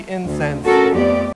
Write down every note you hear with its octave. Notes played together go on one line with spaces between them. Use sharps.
D2
C#4 F#4 A4 A#4
F2 A3 B3 G4 D5